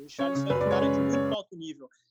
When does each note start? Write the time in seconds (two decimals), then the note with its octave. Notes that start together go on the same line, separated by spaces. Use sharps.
0.19 C#4 C#5
0.35 C#3
0.50 F#2 B4
0.61 D5
0.66 G#3
0.71 C#5
0.81 C#4 B4
0.97 C#3
1.13 C#5